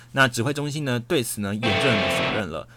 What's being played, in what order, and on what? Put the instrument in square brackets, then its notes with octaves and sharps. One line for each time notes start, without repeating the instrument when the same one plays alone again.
[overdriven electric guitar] A3 C4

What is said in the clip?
那指挥中心呢对此呢严正的否认了。